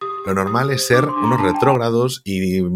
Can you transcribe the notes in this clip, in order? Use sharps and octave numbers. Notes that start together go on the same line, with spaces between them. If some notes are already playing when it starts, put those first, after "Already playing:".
G4 D#6
G4
G4 D#6
C5
D4 D6
C6
D4
A#5
D4 A5
G5